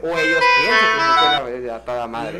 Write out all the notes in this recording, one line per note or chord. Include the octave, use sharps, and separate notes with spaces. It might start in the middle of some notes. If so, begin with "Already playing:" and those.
C5
B4
A3
E4
F#5